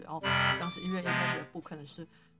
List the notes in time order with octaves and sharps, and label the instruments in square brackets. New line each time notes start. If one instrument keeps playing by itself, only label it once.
[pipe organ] F2 C3 G3 B5
D6
C3 F3 G#3 B3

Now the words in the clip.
然后当时医院一开始不可能是，